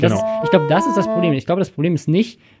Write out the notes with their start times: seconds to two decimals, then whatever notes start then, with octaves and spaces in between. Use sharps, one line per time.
0.12 A3
0.43 A#4
0.74 E4
1.03 A3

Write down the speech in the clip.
Genau. ich glaube, das ist das Problem. Ich glaube, das Problem ist nicht,